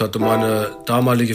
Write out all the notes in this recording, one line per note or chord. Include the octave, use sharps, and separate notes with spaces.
D#4 E4 G4 B4 E5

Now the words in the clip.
hatte. Meine damalige